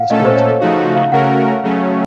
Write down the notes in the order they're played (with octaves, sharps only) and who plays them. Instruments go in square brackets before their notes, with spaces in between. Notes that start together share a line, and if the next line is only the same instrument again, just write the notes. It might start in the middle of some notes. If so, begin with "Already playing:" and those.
Already playing: [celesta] F5 F#5
[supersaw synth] A#2 A3 C#4 A4 [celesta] D#5
[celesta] C5
C#5
[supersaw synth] C#3 F3 A3 D#4 F#4 [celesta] F5
[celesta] D#5
F5
[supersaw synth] C#3 A3 C#4 F#4 A#4 [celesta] F#5
[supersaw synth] C#3 F#3 A3 C#4